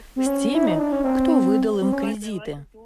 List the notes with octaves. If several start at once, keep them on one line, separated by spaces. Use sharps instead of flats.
C4
C#4
E4
D#4
D4
C#4
C4
C4
C#4